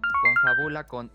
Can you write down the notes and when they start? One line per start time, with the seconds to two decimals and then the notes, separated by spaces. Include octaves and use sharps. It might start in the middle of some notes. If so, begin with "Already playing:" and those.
0.04 F6
0.14 C#6
0.25 C7
0.36 F6
0.47 G6